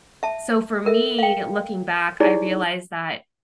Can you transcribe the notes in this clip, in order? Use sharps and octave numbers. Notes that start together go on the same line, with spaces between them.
E5 A5
A4 A#4 E5
F5 G5
D#4 E4 G4 G#4 C#5 D5